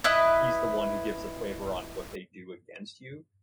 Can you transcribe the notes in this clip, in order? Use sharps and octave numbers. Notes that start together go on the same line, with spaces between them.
E4 B4 D#5